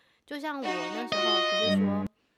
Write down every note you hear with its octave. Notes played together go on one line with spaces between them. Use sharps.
D#4 F#4
F4 F#4 D#5
G2